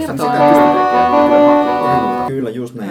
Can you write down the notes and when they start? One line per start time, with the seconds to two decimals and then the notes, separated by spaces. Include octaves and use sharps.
0.22 B3
0.39 D4
0.57 F#4
0.75 F#4
0.93 B3
1.12 D4
1.30 D4
1.47 F#4
1.66 B3
1.83 F#4
2.01 B3